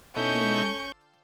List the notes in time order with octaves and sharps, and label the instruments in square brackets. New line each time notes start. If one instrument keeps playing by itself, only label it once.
[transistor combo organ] B2 D#4 E4 [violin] C#4 C#6 [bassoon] A4 [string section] G6